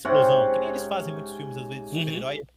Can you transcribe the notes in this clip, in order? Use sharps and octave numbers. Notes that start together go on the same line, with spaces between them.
G#2 C3 C#4 F#5